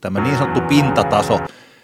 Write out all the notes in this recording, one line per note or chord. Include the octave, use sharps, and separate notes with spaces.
F#2 F#3
E2 E3
C#2 C#3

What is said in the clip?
tämä niin sanottu pintataso,